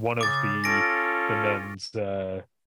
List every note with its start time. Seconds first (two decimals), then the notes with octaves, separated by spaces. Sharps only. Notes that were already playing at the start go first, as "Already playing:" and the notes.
0.21 C#3 D6 A6
0.64 C#4 F4 A4 A#6 D7